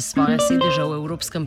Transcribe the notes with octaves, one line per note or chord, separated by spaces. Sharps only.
C#4
A#3
D5
C4
C5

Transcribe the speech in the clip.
svoja sedeža v Evropskem